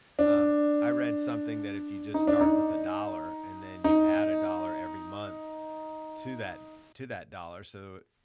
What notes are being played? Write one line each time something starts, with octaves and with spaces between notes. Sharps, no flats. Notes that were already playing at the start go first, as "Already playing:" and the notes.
D4
D#4
D4
D#4
D#4